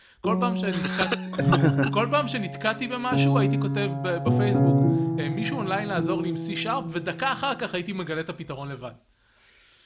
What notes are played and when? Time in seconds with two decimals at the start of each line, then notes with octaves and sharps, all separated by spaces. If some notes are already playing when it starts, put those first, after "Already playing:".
0.24 F#3
1.39 C#3
3.11 C#3
4.26 B2
4.54 C#3
4.83 E3
5.97 E3